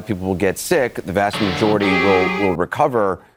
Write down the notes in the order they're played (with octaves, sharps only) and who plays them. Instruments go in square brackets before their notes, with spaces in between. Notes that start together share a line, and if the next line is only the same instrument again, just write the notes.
[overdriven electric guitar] D3 F#3
[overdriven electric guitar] F#3 [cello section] G4 G#4